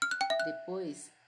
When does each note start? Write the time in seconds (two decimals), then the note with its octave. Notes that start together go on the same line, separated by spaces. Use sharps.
0.02 F6
0.11 F#6
0.21 G5
0.30 E5
0.40 F#6